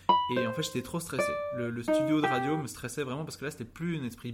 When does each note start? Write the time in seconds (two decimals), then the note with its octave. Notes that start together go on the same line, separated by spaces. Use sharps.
0.09 B5
0.36 C5
1.19 D5
1.88 D#4
2.24 G4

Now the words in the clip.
Et en fait, j'étais trop stressé. Le, le studio de radio me stressait vraiment parce que là, c'était plus un esprit